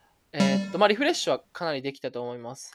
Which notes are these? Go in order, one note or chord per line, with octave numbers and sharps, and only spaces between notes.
G3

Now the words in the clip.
えーっと、まあ、リフレッシュはかなりできたと思います。